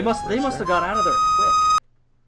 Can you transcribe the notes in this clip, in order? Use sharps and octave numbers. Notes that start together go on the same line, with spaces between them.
G#5
G5
C6
D#6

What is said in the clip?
must, they must have got out of there quick